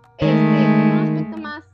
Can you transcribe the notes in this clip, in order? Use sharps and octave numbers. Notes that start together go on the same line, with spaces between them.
D#3 G#3 A3